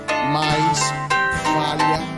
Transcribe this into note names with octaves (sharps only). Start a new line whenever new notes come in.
D4 F4 A4 D#5
D4 F4 A4
C4 G4
C4 G4 G5
C4 D#4 G4
C4 D#4 G4 A5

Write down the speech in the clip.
mais falha